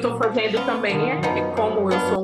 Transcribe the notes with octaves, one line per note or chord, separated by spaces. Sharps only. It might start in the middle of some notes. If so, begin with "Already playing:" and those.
Already playing: A#2
F3
B3 F4
D3 D#3
F#2 F3 B3 D#4
F3
B3 D4 F4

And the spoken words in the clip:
tô fazendo também é, como eu sou